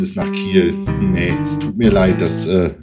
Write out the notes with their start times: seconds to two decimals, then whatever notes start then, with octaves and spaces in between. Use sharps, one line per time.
0.22 G3
0.86 C#2 B2 D#3 G3
1.27 G1 D3 D#3 D4
1.83 G1 C2
2.08 A2 E3